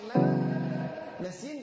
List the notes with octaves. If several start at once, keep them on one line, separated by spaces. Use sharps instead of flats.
C#3 E3 F#3 B3